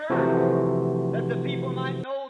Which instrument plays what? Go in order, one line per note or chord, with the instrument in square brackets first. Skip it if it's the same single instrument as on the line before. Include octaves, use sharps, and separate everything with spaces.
[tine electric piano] C3 E3 F3 A3 F#4 C5